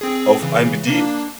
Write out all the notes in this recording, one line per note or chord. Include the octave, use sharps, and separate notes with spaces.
C4 G#4
C#3 E3
A#3 D4